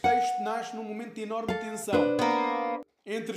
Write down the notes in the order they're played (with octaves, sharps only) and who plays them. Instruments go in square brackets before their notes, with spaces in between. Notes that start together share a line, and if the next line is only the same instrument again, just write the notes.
[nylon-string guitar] F#5
A4 F5
D4 B4 C5
[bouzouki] A#3 B3